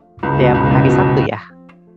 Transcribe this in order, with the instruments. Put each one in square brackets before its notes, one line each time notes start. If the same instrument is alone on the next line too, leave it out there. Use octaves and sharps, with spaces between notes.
[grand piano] C#2
B2
C#2
C#2
B2